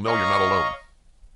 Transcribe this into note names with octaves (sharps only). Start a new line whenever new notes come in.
C#5 D#5 F5 A#5 C#6